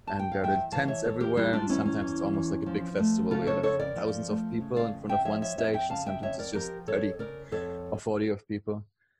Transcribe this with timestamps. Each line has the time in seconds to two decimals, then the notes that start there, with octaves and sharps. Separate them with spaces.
0.07 G3 A5
0.19 G5
0.32 F5
0.40 E2 E5 G5
0.72 E3 F5 A5
0.82 F5
0.88 C#5 E5
1.04 E2 A4 C#5
1.20 G4 A#4
1.37 G3 E4 G4
1.53 D4 F4
1.69 E2 C#4 E4
1.86 C#4
2.01 E3
2.34 E2
2.66 F3
2.99 A3
3.31 C#3 F4 A4
3.47 A4 C#5
3.63 F2 A4 C#5
3.79 A#4 D5
3.96 F3
4.28 A3
4.61 C#3
4.76 D5 F5
4.94 F2
5.09 E5 G5
5.25 F3 C#5 E5
5.42 C#5 E5
5.58 F2 C#5 E5
5.74 E5 G5
5.90 C#3 F5 A5
6.06 E5 G5
6.23 F2 C#5 E5
6.39 A#4 D5
6.55 F3 G4 A#4
6.87 F2 A4 C#5
7.19 C#3 A#4 D5
7.52 F2 A4 C#5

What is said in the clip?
and there are little tents everywhere, and sometimes it's almost like a big festival where you have thousands of people in front of one stage, and sometimes it's just thirty or forty of people,